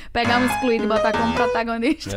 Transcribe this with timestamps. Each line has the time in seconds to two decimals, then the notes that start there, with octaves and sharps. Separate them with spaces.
0.24 G#1
0.50 G#5
0.79 G#3
0.96 D#5
1.14 E2
1.37 B4